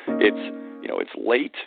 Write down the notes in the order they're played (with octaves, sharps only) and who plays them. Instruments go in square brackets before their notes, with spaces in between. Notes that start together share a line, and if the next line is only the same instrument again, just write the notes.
[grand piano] A#3 C#4 D#4